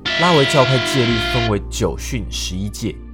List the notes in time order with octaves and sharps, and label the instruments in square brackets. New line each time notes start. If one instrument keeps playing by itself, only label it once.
[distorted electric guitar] F4 E5